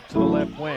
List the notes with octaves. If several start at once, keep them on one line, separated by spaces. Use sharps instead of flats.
A1 A2 F#3 A3 E4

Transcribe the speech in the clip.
to the left wing.